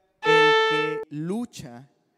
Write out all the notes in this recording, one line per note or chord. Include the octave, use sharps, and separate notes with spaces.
A4